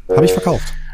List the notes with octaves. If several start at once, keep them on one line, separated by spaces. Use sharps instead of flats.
F#2